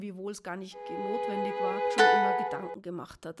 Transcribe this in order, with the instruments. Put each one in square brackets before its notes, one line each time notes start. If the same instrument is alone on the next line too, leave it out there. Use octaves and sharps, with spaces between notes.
[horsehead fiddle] G#4 B4
[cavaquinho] A4 F#5 B5